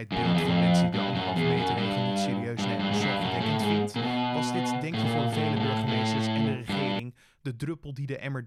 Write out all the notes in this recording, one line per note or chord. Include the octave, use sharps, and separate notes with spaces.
F#2
F2
E2
F2
G2
F#2
E2
F#2
G2
G2
G2
G#2
G2
F#2
A2
G#2
A#2
B2
A2
A#2
A2
G#2
A2
A2
G2